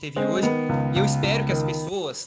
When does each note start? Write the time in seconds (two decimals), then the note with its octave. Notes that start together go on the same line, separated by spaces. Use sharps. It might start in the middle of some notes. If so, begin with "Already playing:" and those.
0.16 G#3 C4
0.43 D#3 B3
0.69 C#2
0.96 C#2
1.23 C#2
1.49 D#3